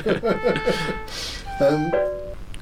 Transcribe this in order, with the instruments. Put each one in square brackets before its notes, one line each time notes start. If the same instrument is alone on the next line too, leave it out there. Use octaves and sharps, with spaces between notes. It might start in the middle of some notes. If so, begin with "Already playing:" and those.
[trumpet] A4
G5
[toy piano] F#4 B4 D5